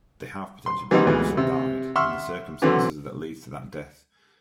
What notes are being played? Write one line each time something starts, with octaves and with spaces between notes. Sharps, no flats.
C6
E3 G3 A#3 C4 D#4 F#4
D2 B2 E3 G#3
C3
E5 F#5 C6 C#6 E6 F6
D3 E3 F#3 C4 F#4